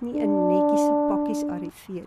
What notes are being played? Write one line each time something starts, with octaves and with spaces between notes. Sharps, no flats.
D4